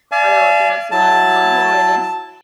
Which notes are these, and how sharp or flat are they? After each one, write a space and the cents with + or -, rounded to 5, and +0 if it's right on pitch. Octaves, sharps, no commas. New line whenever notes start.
D5 +0 F5 -35 G#5 +40
F#3 -5 E4 +0 A5 +0